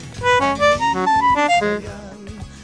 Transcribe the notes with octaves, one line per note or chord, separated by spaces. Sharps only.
B4
C#4
D5
A#5
F#3
A5
B5
D4
F5
G#3